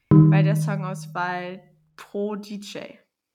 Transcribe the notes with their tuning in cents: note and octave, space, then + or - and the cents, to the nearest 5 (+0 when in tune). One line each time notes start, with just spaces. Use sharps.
D#3 +0 G3 +0